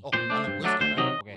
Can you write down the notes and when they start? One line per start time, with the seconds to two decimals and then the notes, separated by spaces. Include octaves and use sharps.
0.13 A#2 C5
0.30 A3 D4
0.47 G2
0.64 F#3 A3 D4
0.81 D2 C5
0.97 C3 D#3 F#3 D#5